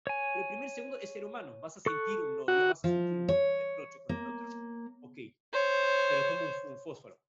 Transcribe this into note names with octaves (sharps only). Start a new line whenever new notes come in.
C#5 G#5
A4 C#6 F#6
F#4
F3
C#5
A#3
C5 C#5